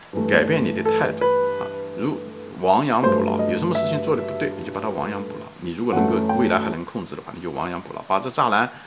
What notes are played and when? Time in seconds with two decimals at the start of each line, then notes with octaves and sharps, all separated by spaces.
0.13 G2 E3 A3
0.85 A4
1.21 B4
3.03 G2 F#3 A3 C5
3.39 D#5
3.75 E5
5.92 F#2 E3 A3 F#5
6.29 G5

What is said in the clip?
改变你的态度，啊，如亡羊补牢，有什么事情做的不对，你就把它亡羊补牢。你如果能够未来还能控制的话，你就亡羊补牢，把这栅栏